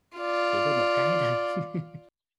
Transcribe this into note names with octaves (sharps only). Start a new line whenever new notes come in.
F4 D5